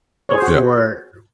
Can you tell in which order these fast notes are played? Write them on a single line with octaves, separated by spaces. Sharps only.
C#5 G#4 C5 F#4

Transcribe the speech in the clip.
before